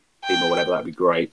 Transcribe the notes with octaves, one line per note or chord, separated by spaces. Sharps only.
G5